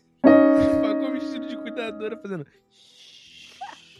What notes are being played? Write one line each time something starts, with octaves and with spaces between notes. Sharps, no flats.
C#4 D#4 D#5